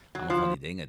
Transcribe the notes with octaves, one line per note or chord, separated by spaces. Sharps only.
F#3
F3